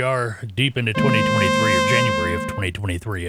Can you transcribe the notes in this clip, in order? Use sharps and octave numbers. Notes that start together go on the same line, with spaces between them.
D#3 G#3 A#3 C5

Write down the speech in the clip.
are deep into 2023 or January of 2023,